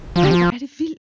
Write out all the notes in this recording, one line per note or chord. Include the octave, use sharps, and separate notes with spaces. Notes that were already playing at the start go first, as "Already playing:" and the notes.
F3 F4
D3 G4
F3 F4